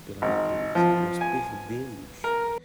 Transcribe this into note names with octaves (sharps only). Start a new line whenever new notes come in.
G#1
F3
G#5
A#4